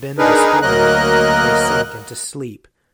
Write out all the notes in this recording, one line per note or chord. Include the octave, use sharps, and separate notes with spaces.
D4 D#4 G#4 A#4 B4
D2 F#3 A#3 A#4 D#5 F#6